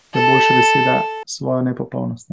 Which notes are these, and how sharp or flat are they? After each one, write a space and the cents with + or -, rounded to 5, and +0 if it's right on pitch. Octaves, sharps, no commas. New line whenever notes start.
A4 +0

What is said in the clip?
je boljša beseda svojo nepopolnost.